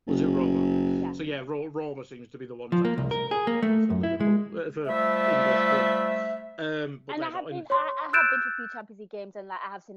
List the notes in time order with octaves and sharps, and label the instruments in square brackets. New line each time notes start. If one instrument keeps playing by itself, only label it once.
[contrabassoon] F#1
[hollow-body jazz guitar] F3
A#3
C2
A#4
G#4
A#3
A3
F#2
E4
G#3
[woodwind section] F3 G3 A3 E5
[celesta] C#5 C6
E6 F#6 G6 A6 D7 E7